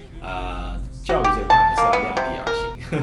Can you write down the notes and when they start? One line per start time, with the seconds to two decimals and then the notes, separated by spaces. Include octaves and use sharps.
1.09 F#4
1.24 G4
1.50 A5
1.78 A#3
1.93 B3
2.17 C3
2.47 A#4